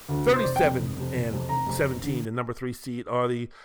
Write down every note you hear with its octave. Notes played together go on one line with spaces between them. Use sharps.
D2
C3
C5
F1 D5
G5
F2 C3
F1
F2 C3
F1
F2 C3
F1 A#5
F2 C3
F1
D3